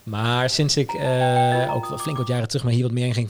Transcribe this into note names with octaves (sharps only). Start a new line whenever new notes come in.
A#5
A5
G5
G5
F4 A#4 D#5
A#5
D#6
D6
D6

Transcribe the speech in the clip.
Maar sinds ik eh, ook flink wat jaren terug maar hier wat meer in ging